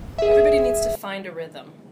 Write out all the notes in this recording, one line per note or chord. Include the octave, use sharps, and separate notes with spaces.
G#4 E5